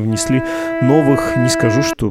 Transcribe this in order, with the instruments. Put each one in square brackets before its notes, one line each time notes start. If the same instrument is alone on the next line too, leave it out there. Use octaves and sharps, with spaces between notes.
[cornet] E4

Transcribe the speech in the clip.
внесли новых, не скажу, что